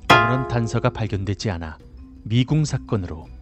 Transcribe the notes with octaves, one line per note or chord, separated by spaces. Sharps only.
F4 G#4 E5